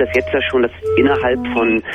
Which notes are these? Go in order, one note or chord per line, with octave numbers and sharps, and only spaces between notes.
D#5
A4
B3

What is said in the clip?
das jetzt ja schon, dass innerhalb von